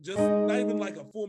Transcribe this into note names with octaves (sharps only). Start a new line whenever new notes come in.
G#3 D#4